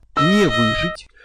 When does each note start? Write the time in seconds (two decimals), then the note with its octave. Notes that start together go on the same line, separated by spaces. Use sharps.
0.17 D#5 E6
0.51 D#5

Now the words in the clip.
не выжить,